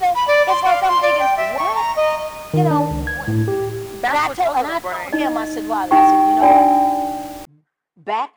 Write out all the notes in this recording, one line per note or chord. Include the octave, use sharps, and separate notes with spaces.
B5
D5
C6
F5
C6
D5
G5
E5
C#6
A#5
D#5
D#3
D4
C#2
G#6
A2
G4
D#4 D#5
D#4 G4 G5 C#6
D4 F#4 D5 G5 G#5